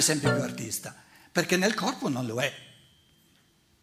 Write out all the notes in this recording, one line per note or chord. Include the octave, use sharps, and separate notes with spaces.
B2 F#3 B3 A4 D5 F6